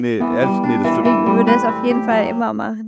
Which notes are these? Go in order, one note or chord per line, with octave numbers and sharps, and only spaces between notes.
E3 B3
G3
D4
E3
E3
G3
A3 B4
C4
G4
F#3